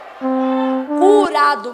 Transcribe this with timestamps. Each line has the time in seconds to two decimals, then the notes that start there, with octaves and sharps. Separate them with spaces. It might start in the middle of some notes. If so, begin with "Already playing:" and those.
0.22 C4
0.89 D4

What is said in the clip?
Curado.